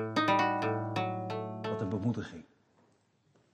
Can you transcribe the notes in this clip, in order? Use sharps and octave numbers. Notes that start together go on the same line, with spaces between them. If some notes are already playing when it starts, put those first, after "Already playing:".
Already playing: A2
D#4
G3
F#4
A2
F#3
A3
A3